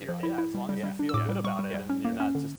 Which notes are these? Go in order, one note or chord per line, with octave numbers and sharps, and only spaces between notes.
F3
E4
E4
G3
G3
G3
D4
E6
A2 D6
G3
G3 C#6
G3
G3
C#4
A#3
C#4
D3